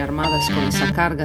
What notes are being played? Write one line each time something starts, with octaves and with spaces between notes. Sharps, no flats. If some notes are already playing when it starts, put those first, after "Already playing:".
A#5
G2
G3